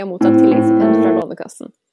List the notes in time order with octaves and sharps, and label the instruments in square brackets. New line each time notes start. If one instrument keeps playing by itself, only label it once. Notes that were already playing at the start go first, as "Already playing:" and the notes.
[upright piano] A2 [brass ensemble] C4
[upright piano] A2
[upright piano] A3 [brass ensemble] A#3